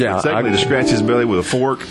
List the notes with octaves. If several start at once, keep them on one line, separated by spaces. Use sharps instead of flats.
A#3 G4 F#5 G#5
D4 E4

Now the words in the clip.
Yeah, And secondly, I- to scratch his belly with a fork.